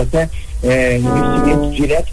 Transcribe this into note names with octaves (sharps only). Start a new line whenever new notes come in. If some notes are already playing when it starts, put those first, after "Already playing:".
C2 C#3 B3
D3